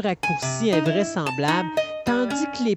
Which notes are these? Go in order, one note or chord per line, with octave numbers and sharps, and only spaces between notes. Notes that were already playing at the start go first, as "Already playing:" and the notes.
G#5
C3
D#4
E4
A5
D#4
D#5
G3
C#4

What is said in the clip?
raccourcis invraisemblables, tandis que les